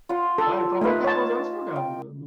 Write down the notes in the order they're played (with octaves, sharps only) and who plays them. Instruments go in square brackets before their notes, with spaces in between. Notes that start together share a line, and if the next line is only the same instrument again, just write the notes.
[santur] F4 F#5 C6
[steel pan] A4
[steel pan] A3 B4 [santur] D#4 F5
[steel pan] C#5 A5
[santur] G5